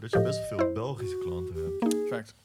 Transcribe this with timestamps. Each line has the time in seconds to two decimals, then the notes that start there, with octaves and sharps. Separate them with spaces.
0.13 A2 F3 G4 D#5
0.59 E4 C5
0.98 F#4
1.54 G4
1.82 A#3 D#4 G#4